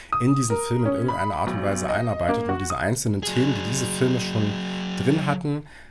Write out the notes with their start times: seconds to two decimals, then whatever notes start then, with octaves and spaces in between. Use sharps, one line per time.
0.13 D#6
0.50 A#4
0.85 C#4
1.08 B5
1.47 B1
1.89 D#5
2.28 A#3
2.49 F#4
2.70 D#6
3.23 F#3 G#4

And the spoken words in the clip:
in diesen Film in irgendeiner Art und Weise einarbeitet und diese einzelnen Themen, die diese Filme schon drin hatten,